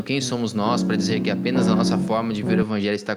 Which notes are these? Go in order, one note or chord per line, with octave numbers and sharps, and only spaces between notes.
B2
F#3 A3 C#4 E4
B2
F#3 A3 C#4 E4
C#2
B2 F#3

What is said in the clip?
Quem somos nós para dizer que apenas a nossa forma de ver o evangelho está